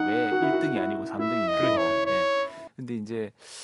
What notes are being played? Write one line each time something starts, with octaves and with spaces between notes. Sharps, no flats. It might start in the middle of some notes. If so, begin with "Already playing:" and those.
Already playing: D#4 F#5
F#4
E4
F#4
E4
E4 E5
D#5
E4
C#5
C#5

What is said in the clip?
왜 1등이 아니고 3등이냐고. 그러니까요. 예. 근데 이제